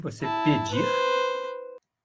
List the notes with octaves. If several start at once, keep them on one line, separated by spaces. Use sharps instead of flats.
E4 A5
B4 C5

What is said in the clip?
você pedir